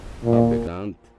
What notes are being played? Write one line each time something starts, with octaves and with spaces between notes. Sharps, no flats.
A#2